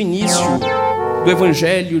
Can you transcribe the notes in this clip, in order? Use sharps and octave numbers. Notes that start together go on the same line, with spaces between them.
C#3 F3 F#3 C4
A4 A#4 C5 G5
B2 F#4 A#4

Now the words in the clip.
início do Evangelho